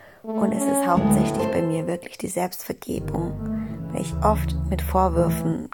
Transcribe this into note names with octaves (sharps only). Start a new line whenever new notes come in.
A3
C#4
D2 A2 G#3 B3
A4 C5
G1 D#3
A3
C#3 E3
D2
A2 E3